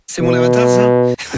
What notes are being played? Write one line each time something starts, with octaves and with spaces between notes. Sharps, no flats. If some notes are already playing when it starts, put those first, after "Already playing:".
B2